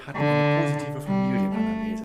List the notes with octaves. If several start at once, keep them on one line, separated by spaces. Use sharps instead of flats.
D3
G3
A3